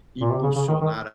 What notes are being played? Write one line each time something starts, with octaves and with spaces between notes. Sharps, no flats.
A#2
C3
C#3
C#3
D#3
D#3